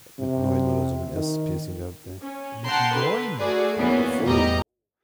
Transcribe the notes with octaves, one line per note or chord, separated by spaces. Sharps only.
C3
D#3
C#4
F#5 G5 A5 A#5 C6
D3 B4
A3 F#4 G#4 D5
E3 A#3 B3 C#4
E2 A2 G3 G4 D#5 A#5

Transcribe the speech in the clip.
mit neun oder so mein erstes Piercing gehabt. Ne? Mit neun. Wo?